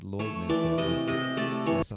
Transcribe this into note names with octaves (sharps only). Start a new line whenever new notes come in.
A3 C#5
E3 D5
C3 D#5
C3 D#5
A3 D5
E3 C#5